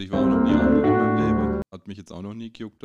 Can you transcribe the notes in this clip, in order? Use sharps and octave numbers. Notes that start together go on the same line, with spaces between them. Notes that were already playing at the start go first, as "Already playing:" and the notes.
C2 C4
A#3
D2 D4
C4
A3
D4
A2 D4 F#4
A2
D2
G3